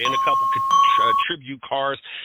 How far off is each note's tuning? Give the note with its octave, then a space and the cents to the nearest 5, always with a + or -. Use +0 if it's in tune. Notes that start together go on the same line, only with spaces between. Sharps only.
C#6 -45
C#6 +5